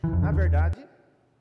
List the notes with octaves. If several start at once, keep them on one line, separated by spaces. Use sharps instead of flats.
E3
F2
D3
E2